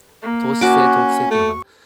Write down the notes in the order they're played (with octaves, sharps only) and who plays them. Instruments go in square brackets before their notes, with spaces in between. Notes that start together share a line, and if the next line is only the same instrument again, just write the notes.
[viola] A#3
[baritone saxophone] C#4 [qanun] F#4 D6
[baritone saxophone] A3 [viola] C#6